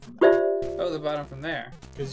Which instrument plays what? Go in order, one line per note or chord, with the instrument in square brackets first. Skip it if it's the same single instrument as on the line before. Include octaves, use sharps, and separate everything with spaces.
[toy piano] F4 G4 C5 D5 E5